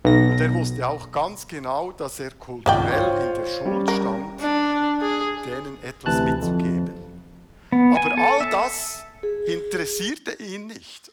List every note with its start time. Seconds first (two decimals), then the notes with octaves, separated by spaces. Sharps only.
0.05 B1 A#6
2.66 G#1 C#2 G#3 D5 G5
2.90 F4 C5 C#5
3.65 G3 C#4
3.88 A#4
4.41 D4
5.02 G#4
6.06 D2 C3 E3 A5 F#6
6.42 F2
7.72 B3
7.97 G#5
8.17 A4
8.41 E5
9.23 G#4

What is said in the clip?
Und er wusste auch ganz genau, dass er kulturell in der Schuld stand, denen etwas mitzugeben. Aber all das interessierte ihn nicht.